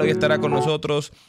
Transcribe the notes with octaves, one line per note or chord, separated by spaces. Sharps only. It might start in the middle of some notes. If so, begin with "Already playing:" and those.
Already playing: A2 F#3
F#4 A4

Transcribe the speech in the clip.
Hoy estará con nosotros